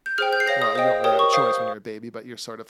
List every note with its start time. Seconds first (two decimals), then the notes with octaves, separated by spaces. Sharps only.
0.06 G6
0.18 G#4 C5 G5 F6
0.33 G6
0.40 C7
0.47 G#4 C#5 F5 A#6
0.62 D#6
0.75 C5 D#5 G5
1.04 G4 A#4 C#5 G5 D#6
1.19 C#6
1.33 C5 F5 D#6